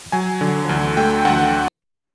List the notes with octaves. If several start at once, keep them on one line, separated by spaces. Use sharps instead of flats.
F#3 G#5
D3
D2
A3 G5
D2 F#5